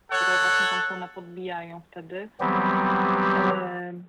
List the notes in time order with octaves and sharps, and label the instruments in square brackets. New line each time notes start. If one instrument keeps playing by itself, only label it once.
[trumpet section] A4 C#5 F#5
[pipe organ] E3 F#3 G3 B3 C4 G4